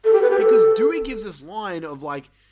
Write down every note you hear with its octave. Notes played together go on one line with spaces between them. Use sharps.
A4
G4
B4
G4
A4